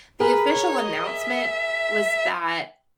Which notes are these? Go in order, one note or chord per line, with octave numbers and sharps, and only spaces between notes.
G#4 A#4 B4
C#5
D#5
E5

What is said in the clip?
the official announcement was that